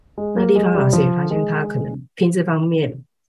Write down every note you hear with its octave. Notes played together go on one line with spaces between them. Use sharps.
G#3
A#3
G#3
G3
F3
G#3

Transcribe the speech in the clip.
那立方老师也发现他可能拼字方面